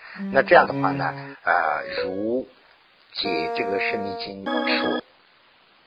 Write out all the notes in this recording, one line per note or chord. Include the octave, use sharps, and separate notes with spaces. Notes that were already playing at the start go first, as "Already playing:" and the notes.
G3
C#3
C#5
B4
A#3
B3 C#4 D#4 G#6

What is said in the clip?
那这样的话呢，呃，如解这个《圣密经》说，